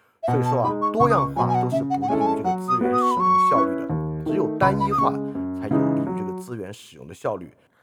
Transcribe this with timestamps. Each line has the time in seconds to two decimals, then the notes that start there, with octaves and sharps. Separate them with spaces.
0.23 E5
0.28 B2 F#5
0.45 A5
0.64 G#3 D#4 B5
0.82 C#6
1.00 C#2 C#6
1.10 D#6
1.18 C#6
1.36 B2 F#3 G#5
1.49 G#5
1.55 F#5
1.72 C#3 E5
1.90 F#5
2.02 F#5
2.09 G#3 C#4 E4 A4 G#5
2.20 G#5
2.27 A5
2.44 F#3 F#5
2.68 D#6
2.81 B3 F#4 B4
2.93 D#6
3.02 C#6
3.11 B5
3.17 F#3 C#6
3.53 C#4 E4 B4
3.90 D#2
4.26 D#3 A3
4.62 C#2 B5
4.80 B5
4.91 D#6
4.98 C#3 G#3 C#6
5.35 F#2
5.71 C#3 E3 G#3 D#4
6.07 F#3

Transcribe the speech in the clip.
所以说啊，多样化都是不利于这个资源使用效率的，只有单一化才有利于这个资源使用的效率。